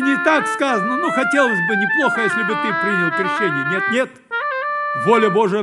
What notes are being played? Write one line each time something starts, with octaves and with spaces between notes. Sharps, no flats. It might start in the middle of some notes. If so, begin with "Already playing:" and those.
Already playing: F4
G4
A4
D5
E5
F5
G5
A5
G5
A5
F5
G4
F4
D4
E4
F4
E4
D4
E4
F4
F4
G4
A#4
D5
C5
D5
D5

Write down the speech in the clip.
не так сказано, ну, хотелось бы неплохо, если бы ты принял крещение. Нет, нет. Воля Божия